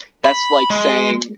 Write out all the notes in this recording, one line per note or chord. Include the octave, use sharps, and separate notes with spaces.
B5
G#3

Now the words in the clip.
that's like saying,